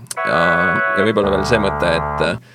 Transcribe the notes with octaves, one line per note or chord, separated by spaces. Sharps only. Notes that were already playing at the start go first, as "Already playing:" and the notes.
B4 C#5 E5 F#5
D2 D3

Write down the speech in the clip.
ja, ja võib-olla veel see mõte, et